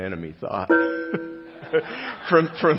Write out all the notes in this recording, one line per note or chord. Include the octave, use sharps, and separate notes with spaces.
E4 B4 C#5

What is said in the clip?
enemy thought from, from